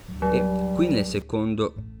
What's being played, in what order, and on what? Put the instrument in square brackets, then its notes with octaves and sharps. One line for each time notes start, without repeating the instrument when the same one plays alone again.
[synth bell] F#3 [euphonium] G3